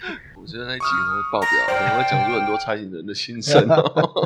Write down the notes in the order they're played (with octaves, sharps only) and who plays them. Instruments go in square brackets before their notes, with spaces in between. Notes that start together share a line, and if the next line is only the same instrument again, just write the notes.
[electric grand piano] C#6 D#6 F6
[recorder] A#5
[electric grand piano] C5 D5 F6 [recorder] G5